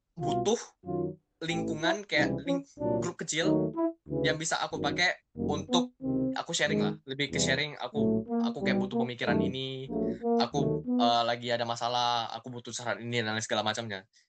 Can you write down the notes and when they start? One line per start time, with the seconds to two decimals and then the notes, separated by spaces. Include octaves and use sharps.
0.20 C2 B2 G3 F4
0.85 F#2 D#3 F#3 F4
1.49 A1 A2 E3 G4
1.82 E4
2.14 C#2 C3 E3 G3 D#4
2.46 C#4
2.79 C2 A#2 F#3 D4
3.43 D#2 D#3 F#3 A3 D#4
3.75 E4
4.07 D2 C#3 E3
4.72 G#1 F#2 D#3
5.37 F#1 F#2 D#3 G3 A#3
5.70 B3
6.01 C#2 C3 D#3 C4
6.66 F#2 D#3 G#3
7.31 E2 C3 E3 G3
7.95 A#1 A2 F#3 A3
8.28 A#3
8.60 B1 B2 G3
8.92 A#3
9.25 F#2 D#3 G3 A3
9.89 A#1 A#2 F#3 A3 A#3
10.21 A#3
10.54 D#2 D#3 F#3 A3
10.86 B3